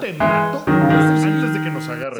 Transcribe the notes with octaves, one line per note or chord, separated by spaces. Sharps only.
E3 G#3
D#3 F#3
C#3
D#3